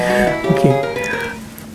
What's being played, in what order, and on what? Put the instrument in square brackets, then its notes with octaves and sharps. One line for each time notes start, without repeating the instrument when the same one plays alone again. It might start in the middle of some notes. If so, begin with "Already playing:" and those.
Already playing: [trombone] B2
[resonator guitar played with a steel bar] F#4
E4
[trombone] C#3 [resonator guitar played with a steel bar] G4
[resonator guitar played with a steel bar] G#4
A#4
B4
A#4